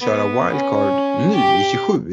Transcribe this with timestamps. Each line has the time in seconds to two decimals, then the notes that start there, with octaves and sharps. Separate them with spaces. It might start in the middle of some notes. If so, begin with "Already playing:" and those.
Already playing: B3
0.53 C#4
1.35 G4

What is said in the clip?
köra wildcard nu i 27